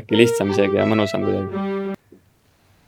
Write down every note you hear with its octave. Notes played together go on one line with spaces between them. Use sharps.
A#4
G4
E5
G4
G3